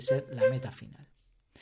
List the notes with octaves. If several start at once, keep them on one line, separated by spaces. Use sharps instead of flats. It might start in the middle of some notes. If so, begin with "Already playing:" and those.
C5
C5